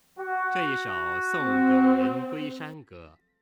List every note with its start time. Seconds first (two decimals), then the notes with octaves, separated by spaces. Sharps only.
0.19 F#4
1.40 C4